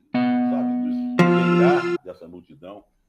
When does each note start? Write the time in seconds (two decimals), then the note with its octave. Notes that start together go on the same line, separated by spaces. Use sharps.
0.14 B3 D#5 F#5
1.19 F3 F4 E6 F6